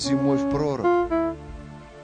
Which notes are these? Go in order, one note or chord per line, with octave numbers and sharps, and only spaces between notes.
C#4
F4
E4